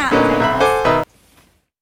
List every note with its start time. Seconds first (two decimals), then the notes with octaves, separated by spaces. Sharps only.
0.11 A#2 D3 A#3 B3 C#4 D#4
0.40 B1 E5 B5
0.60 A4 C5 F#5 G#5 D6
0.85 B2 D#3 D#4 B4 E5 E6